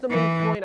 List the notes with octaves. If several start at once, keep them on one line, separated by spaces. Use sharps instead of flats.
E3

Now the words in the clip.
the main point